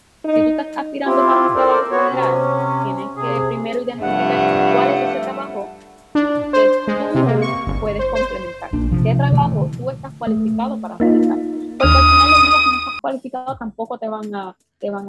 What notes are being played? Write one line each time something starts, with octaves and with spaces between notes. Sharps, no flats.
D#4
C4 E4 F4 G4
A4 A#4 C5 D5
B3 F#4 C#5
C3 C#4
C3 G#4
G2 C3 F3 G3 A3 F#5
D4
C5
G#3
C3
A#3
C#6
G1
C5
C5
A#1 A#2 D4
C3 F3
B2 D3 E3 A3
A3
A#3 D#4 F4
D#2 D4 D#6 F6